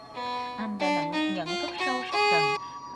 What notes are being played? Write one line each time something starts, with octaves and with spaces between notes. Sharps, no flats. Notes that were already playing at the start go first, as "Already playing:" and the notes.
B3
D4
D#4
F4
F#4
G#4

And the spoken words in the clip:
Anh đã nhận, nhận thức sâu sắc rằng